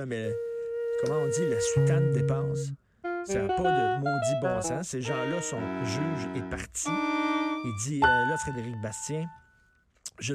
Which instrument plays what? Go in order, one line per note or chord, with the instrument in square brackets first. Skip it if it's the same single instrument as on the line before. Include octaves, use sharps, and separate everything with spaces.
[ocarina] A#4
[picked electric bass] C#3
[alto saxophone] F4
G3
F#4
F#4
F5
E5
F#3
E3
[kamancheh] D#4 A#4
[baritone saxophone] F#2 [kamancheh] E4
[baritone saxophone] D4 [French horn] D#4 [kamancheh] D6
[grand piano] A5 F#6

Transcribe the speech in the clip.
mais comment on dit, la soutane dépasse. Ça n'a pas de maudit bon sens. Ces gens-là sont juges et partis. Il dit, euh, là, Frédéric Bastien, je